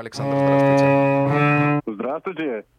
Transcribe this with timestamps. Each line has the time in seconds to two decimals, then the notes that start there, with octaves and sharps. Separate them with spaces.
0.19 C#3
1.28 D3